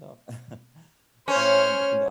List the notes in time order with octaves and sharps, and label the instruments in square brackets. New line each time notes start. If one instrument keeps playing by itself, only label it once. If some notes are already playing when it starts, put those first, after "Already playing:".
[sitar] C#4 [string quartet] C5 C#5 F6